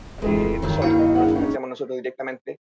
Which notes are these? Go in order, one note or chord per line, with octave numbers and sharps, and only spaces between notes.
D1 F2 E3 G#3 A3
G2 D#3 F#3
A#3 E4 F#4 F5 C#7
D#5
D4 G#4 F#5
G#3 C#4 D#4